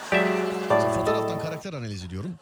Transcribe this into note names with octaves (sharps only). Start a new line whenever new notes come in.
F#3 G#3 G4 D5 E5
A2 D5
A4 D#5